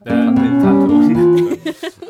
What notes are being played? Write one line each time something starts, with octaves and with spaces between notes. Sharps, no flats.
A#3 C#4
C4
B2
C#4
G3
C#4
A#3 D4
E4
E3 F4